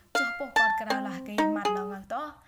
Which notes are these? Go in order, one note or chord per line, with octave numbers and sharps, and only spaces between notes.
F5
A5
C4
D#4
G#4